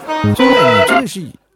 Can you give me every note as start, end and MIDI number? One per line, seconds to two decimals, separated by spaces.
0.08 0.30 63
0.24 0.34 44
0.40 0.87 51
0.40 0.53 60
0.40 0.87 70
0.40 0.87 71
0.57 0.84 76
0.88 0.98 38
0.88 0.98 48
0.88 1.00 77